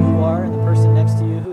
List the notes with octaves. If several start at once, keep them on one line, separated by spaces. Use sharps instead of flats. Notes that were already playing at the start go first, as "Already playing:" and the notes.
Already playing: G2 E3 A3 C4
A2 E3 A3